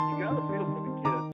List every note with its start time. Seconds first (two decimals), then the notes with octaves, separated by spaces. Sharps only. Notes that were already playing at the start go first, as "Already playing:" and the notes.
Already playing: D#3 A5 C6
0.12 D4
0.31 D#3
0.49 G3
0.68 D#3
0.86 C4
1.05 D#3 A#5 D6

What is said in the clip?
you got to feel for the kids,